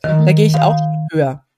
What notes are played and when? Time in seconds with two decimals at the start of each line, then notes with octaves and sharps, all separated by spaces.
0.04 D#3
0.54 F5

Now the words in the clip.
Mhm. Da gehe ich auch schon höher.